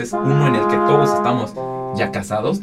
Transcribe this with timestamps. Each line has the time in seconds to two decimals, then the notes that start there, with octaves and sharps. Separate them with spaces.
0.13 G#3 F4
1.56 C3